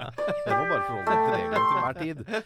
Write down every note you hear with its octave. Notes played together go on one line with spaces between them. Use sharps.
D5
G4
A3
C6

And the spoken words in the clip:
Dere må bare forholde dere til reglene til hver tid.